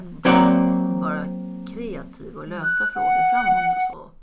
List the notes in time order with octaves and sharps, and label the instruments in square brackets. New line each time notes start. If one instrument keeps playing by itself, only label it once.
[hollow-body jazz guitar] F#3 A#3 C4 D5 F#5
[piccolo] F#6
F#5